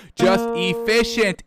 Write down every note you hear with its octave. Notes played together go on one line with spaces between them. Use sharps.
A#3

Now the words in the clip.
Just efficient.